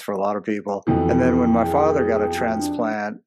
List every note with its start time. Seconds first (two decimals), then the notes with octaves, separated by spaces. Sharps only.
0.87 F2 B2 E3 A4
1.62 G#4
2.56 D4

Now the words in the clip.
for a lot of people. And then when my father got a transplant,